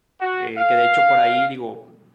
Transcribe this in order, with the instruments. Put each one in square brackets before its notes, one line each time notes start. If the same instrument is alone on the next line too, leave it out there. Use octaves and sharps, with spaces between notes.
[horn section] F#4
F5